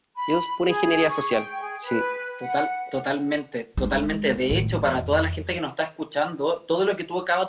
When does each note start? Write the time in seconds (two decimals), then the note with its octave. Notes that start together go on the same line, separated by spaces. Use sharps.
0.16 B5
0.67 G#4
1.09 C#6
1.31 G5
1.61 G#4
1.84 B4
2.42 F#5
3.77 G#3 D#4
4.49 A2 D#3
4.84 F2